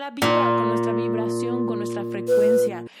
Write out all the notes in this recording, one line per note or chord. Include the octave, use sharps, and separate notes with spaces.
A#2
B4